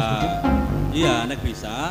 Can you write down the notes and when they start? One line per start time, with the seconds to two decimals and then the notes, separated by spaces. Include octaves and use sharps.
0.20 A1 F5
0.44 C#2 A#2 C4 C#4
0.69 G1
1.01 D#4 F4 C7